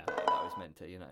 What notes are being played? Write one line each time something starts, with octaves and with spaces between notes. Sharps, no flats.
B4
D#5
B5